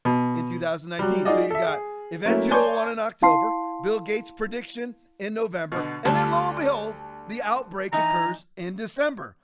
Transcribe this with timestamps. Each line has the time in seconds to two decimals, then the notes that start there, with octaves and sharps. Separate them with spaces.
0.05 B2
0.99 F#3 G3
1.25 D#4 F4 F#4 G#4 D5 D#5
1.51 A4 E5
1.67 G#4
2.25 F#3 A3 A#3 C#4 E4
2.51 C#5 D5 G#5 A5 C6 G6
3.22 E4 F5 A5 C6 C7
5.72 B2 D3
6.05 D2 D3 G3 G4 A5
7.93 E3 D#4 A#5